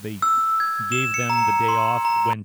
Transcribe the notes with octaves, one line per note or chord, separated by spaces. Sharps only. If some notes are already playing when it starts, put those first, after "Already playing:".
E6
G#6
E7
C#7
A#5
C6
A#5